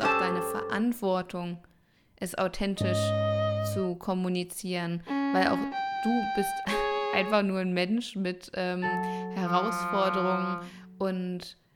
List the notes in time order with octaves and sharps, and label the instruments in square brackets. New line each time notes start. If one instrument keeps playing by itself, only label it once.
[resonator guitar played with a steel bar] G2 C#4 G4 A4 C5 A5
[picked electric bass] G#2 C#4 [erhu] D#5
[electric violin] C#4
G5
G#4 C#5
[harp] F#3 A4 A5
[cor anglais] F3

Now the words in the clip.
auch deine Verantwortung, es authentisch zu kommunizieren, weil auch du bist einfach nur ein Mensch mit ähm, Herausforderungen und